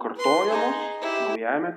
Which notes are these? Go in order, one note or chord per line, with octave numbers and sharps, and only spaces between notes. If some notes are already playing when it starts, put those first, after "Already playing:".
B4 C6
D#4 G#4
E4 G4